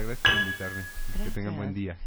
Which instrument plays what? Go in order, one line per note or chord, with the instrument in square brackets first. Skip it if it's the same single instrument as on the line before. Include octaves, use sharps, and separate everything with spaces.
[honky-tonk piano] G#6 F#7